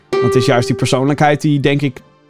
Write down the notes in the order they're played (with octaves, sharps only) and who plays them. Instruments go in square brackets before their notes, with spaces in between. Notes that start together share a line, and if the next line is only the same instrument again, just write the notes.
[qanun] G4